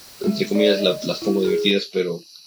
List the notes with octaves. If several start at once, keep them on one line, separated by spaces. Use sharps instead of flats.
G#3
D5
D#5
E4
G#4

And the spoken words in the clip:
entre comillas, la- las pongo divertidas, pero,